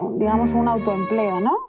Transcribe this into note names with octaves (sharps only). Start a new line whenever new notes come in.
D#2
C#5